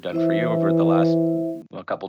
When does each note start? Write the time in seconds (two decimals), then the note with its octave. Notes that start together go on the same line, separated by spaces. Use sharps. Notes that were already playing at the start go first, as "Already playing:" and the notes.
0.13 E3 E4 C5 E5